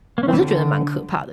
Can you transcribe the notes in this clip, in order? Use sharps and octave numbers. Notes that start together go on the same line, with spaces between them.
A#3
C#4
C4
E3
D3